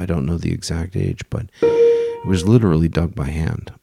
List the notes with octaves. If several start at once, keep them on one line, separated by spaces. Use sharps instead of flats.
A#4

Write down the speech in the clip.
I don't know the exact age, but it was literally dug by hand.